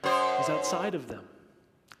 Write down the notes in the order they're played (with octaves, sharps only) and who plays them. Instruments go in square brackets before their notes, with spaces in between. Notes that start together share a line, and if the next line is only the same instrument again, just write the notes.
[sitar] F#2 C5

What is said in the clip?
was outside of them.